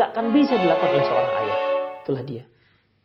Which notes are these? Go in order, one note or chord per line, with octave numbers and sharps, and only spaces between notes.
C#4 F4 G#4
F4 A4 C#5 F#5 A5
A3 F4 G#4 C#5 F#5
F#4 C#5 F#5
D4 F#4 A4 C#5